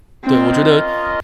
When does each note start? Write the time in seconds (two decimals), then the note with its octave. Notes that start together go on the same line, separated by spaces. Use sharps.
0.25 C4 C#4 F4 A#4 D#5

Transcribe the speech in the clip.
对，我觉得。